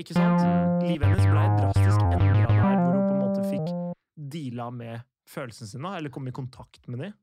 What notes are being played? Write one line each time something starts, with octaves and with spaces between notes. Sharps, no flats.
F3
G2
G2
G#2
G2
G2
G#2
F2
G2
G#2
G#2
G3
F3
G3
D#3
F3